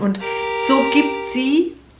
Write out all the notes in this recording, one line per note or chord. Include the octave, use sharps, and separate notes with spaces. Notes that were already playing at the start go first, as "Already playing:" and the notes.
G4 A#4